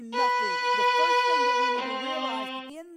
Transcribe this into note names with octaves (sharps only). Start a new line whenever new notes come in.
B4
C4